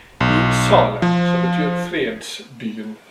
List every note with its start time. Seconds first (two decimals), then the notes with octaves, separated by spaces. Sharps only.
0.21 B1
1.02 F3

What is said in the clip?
i Salem, som betyr fredsbyen,